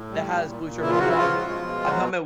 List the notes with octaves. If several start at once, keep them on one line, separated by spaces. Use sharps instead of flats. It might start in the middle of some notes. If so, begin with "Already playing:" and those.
Already playing: A2
G3
A#2
A#2
A#2
C#3 E3 E4
F3 F4
C#3 F#3 F#4
E3 E4
C#3 F3 F4
G#3
B2
G#3
B2 F#3 F#4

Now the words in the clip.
that has Blue Bleacher Report live. I've not met